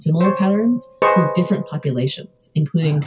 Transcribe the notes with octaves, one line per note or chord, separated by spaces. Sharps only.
C5 C#5
G#4 B4 C5 D#5 C#6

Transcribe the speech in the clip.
similar patterns with different populations, including wow.